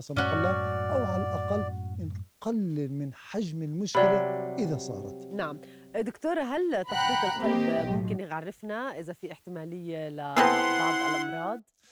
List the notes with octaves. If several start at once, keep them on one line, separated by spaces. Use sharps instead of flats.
F#2 A2 G#3 C#4 F#4 D5
C3 F#3 G3 D5 B5
F#5 G5 A#5 B5 F#6
A#3 C4 G4 D#5
B1 A2
B3 C4 E4 G#4 A4 B4 F#5 C6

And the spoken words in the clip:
سمح الله أو على الأقل نقلل من حجم المشكلة إذا صارت. نعم. دكتورة هل تخطيط القلب ممكن يعرفنا إذا في احتمالية لبعض الأمراض؟